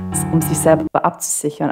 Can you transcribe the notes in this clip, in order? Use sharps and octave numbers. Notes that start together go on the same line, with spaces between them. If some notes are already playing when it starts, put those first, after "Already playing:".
Already playing: F#2
D2 E4
D2 E4
D#4